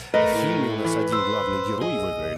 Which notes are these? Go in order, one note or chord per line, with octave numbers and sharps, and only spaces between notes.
A3 A#4 B4 D#5
A2 A3
E3 B4
C5 E6
G#4 D#5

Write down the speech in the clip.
в фильме у нас один главный герой, его играет